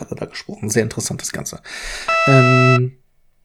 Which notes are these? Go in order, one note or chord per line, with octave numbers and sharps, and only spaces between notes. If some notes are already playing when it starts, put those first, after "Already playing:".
E5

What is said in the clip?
hat er da gesprochen. Sehr interessant das Ganze. Ähm,